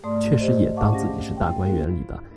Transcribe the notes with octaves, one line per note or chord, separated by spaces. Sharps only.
G#2 A3 D5 C6 D#6
G4 C5 D#5
F5 F#5 A5 C#6 D6
C#4 G4 G#4 A5 A#6
G5
A#3 C#4 D4 F#4 G#4 A#4